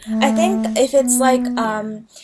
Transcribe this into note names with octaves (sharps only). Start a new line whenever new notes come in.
A3
B3